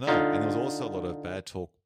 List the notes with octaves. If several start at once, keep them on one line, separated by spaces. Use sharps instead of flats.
D3 D#4 F4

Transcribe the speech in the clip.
know. And there was also a lot of bad talk